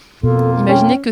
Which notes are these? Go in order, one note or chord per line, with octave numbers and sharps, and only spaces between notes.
F2 B2 A#3 F4 A4
C#4 G5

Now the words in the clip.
Imaginez que